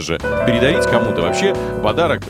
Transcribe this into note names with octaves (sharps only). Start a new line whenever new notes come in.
A2 B4
D5
A2 C5 E5
F#3 C5
C5
B3 B4 D5
A2 C5
A2
F#3 E5 G5
B3